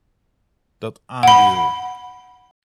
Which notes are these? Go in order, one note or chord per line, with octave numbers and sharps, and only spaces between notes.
F#5 B5